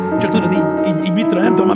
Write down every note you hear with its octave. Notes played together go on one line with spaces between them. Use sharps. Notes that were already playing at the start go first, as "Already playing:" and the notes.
Already playing: F#2 A4
D#4
F#2
D#4
D#4
D#4
E4
F#3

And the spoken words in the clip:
Csak tudod, így, így, így mit tudom, nem tudom már